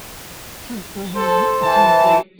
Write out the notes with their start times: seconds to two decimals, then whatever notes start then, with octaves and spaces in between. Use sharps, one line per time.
1.15 A4 C5
1.63 E3 A5